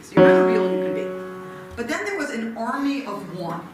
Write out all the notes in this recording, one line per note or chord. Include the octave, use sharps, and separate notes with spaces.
F#3 C#4